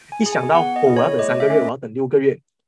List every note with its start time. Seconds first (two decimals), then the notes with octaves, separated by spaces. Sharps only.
0.12 G#5
0.23 E4 G#4
0.33 G#5
0.54 B3 F#5
0.76 D#5
0.87 E4 G#4
0.96 C#5
1.19 A3 D#5
1.40 E5
1.50 C#4